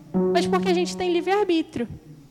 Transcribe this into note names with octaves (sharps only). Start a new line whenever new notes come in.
F#3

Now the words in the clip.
Mas porque a gente tem livre-arbítrio.